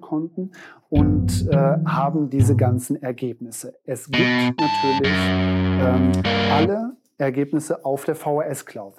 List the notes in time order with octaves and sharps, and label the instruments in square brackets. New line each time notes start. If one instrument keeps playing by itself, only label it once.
[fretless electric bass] G#1 F#2 F3 B3
D#3 F3
G#2 B2
[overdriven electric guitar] B2
G2 A5
F#2
G2 A#3